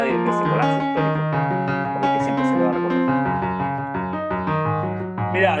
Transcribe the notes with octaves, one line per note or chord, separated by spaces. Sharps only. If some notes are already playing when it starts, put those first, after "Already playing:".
Already playing: A#3
F3
G#3
D#3
C#4
C#4
D#3
D#3
C#3
F#3
C#3
C#3
C#4
C#3
C4
F3
F3
C4
C#3
F#2
F#2
C#3
C#3
F#2
D#4
F#2
D#3
G#2
F#3
F#3
G#2
F#3